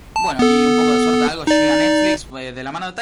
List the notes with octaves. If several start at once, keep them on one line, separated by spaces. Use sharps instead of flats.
A5
B3 A4
D#4 D5